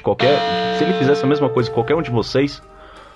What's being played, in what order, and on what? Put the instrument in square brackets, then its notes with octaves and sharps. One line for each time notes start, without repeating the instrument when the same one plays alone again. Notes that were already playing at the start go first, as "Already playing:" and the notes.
[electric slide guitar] A4 F5